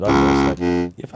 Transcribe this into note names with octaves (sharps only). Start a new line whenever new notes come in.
C#2
F2